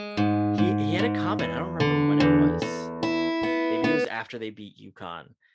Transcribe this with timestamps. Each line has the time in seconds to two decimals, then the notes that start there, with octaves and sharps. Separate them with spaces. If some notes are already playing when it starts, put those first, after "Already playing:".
Already playing: G#3
0.17 G#2
0.58 G#2
0.99 G#2
1.39 E2
1.80 D3
2.20 E2
2.62 E2
3.03 E4
3.43 B3
3.84 B3